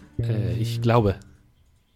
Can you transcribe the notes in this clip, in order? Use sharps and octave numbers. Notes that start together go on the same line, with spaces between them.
A#2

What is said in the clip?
äh, ich glaube.